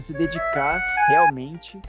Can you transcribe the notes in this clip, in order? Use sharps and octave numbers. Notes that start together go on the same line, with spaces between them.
C#5
E5
F#5
G#5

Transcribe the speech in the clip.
se dedicar realmente